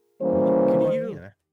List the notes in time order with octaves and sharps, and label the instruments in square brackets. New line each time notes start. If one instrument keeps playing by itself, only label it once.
[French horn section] E3 G3 A#3 C#4 C5